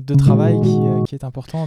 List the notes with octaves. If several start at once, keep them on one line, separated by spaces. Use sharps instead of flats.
C#3
A#2 D#3 G#3 F#4
D#3 G#3 F#4